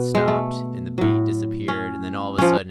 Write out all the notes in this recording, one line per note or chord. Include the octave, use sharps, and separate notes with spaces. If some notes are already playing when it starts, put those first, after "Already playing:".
Already playing: B2 B3
G#3
A3
A2 F#3
C#4
F3 C#4